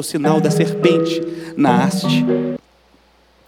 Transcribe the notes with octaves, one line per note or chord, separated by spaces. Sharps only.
E3 G3 A#4 F#5
D#3 E3 G#4
E3 E4 F4 B4
E3 F#3 G3 A#4 D5
D#3 B3
F#4 A#4 C#5